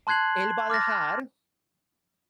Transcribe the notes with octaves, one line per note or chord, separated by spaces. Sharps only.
A5 C6 F#6 G#6 C7 F#7
D6 F6 A6 A#6